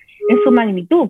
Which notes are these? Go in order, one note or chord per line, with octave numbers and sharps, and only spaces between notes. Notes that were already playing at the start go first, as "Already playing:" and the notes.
G#4